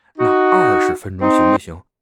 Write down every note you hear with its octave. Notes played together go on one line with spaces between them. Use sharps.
D#4 F#4
C4 D#4